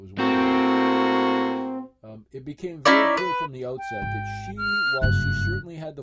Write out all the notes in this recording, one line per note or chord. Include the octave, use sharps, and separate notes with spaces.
A2 A#3 C4 F#4
C#4 D#4 E4 D5
B4
G5
G#1
F6
F#1 G2 F#6